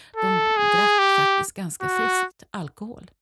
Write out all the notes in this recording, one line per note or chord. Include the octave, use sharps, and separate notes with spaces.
A4
G#4
G4
F#4